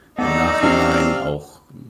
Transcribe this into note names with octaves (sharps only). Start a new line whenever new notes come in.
D#2 F#3 B3 D#4 A4 D5
C3 C#4 F5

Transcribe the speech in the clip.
im Nachhinein, auch